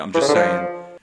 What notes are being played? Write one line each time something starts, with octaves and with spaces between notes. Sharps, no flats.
E3
C#3
D3
F3